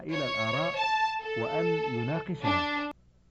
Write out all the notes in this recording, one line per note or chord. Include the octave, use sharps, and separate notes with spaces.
C#5
A5
A4
D4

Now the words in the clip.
إلى الآراء وأن يناقشها.